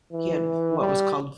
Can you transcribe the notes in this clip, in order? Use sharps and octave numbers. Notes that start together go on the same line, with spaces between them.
E3
G3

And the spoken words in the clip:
he had what was called